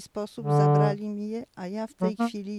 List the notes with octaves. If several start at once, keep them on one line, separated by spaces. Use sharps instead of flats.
D3
F#3
A#3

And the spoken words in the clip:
sposób, zabrali mi je, a ja w tej chwili